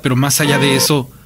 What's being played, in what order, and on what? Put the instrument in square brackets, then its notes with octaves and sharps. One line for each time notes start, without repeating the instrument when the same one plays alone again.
[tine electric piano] D3 F#3 A#3 [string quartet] A4 A#4 C5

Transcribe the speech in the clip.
pero más allá de eso,